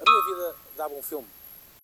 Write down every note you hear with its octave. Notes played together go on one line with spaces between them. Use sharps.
C#6 D#6 E6 D#7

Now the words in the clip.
A minha vida dava um filme.